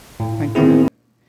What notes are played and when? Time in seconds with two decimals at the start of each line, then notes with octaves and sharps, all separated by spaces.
0.20 A2
0.55 D#3 B3 C4 E4 G#4